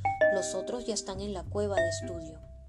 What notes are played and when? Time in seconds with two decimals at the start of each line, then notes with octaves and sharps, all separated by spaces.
0.05 G5
0.21 D#5
1.77 E5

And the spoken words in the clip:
Los otros ya están en la cueva de estudio.